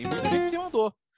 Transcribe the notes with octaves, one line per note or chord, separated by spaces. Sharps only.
F#4
A#3
C5
G#4
F4